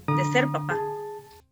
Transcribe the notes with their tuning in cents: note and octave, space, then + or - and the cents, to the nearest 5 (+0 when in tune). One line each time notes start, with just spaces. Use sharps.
D3 +5 A#5 +35 D#6 -25
G#4 +0 A5 +0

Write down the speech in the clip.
de ser papá.